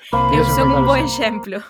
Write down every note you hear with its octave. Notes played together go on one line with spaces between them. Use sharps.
C2 A#3 C5 B5